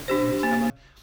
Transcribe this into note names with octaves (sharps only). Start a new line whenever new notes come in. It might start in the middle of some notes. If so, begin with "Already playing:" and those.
D4 G4 C5
A#3